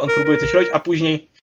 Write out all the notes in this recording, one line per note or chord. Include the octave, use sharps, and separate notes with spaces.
A#4
A#4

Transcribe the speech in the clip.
on próbuje coś robić, a później